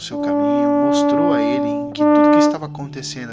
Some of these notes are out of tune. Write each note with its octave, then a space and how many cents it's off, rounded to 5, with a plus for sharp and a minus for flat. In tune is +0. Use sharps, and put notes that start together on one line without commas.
D4 -30
D4 +20